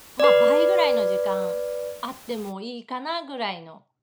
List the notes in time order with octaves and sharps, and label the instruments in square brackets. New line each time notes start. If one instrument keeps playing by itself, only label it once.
[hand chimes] B4 D5